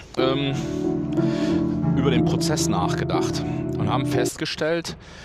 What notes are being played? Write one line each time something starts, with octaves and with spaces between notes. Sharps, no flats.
D#2 E4 F#4
C#3 F3 A3 D4
D#2 E4 F#4
D#4
C#3 F3 A3 D4 E4
D#4
F1 E4
E2 C#3 E3 G3
F1 D#4 F4
E4
E2 C#3 E3 G3
E4
C3 D#4 F4
E3 A3 D4 E4 F#4
C3
E3 A3 D4
F4 G4